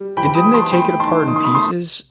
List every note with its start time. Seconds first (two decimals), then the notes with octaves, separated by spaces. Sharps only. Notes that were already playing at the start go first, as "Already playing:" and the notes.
Already playing: G3
0.17 E3 G5 B5
0.35 B5 D#6
0.44 E3
0.54 A5 C6
0.72 A3 G5 B5
1.00 D#4 A5 C6
1.27 D#3 D#6
1.36 C6
1.45 B5 D#6
1.55 A3 A5 C6